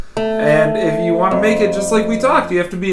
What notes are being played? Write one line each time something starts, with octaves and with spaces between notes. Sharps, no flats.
A3
F2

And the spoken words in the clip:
And if you want to make it, just like we talked, you have to be